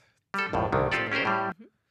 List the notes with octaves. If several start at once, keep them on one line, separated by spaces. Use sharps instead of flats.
G3 A4
A#1 F2 A2
C2 D3 D#3
C4 F4 G4 A4 D5
C#4 G4 G#4 A#4 C5
A2 G3